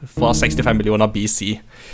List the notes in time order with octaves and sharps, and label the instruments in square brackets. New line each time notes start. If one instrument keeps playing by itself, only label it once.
[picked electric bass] D2 D#3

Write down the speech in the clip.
fra 65 millioner BC.